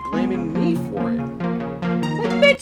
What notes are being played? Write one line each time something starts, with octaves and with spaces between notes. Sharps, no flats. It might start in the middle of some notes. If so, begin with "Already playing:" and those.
Already playing: C6
G#3 B3
C#3
F3 A#3
C#3
F3 A#3
C#3
F3 A#3
C#3
F3 A#3
D#3 A#5
F#3 A#3
F5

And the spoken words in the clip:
blaming me for it. It's like, bitch,